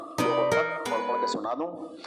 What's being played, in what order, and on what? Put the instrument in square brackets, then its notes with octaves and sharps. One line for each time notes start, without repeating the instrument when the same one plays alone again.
[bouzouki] C3 B4 D5 [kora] D#4
[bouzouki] E3 [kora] A#4
[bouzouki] G#3 B3 B4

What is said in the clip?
لوگوں تک پڑھ پڑھ کے سنا دوں۔